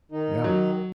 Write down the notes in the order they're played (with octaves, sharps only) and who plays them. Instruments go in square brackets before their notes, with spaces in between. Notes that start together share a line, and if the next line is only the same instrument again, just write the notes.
[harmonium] D#3 D#4
[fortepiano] F#3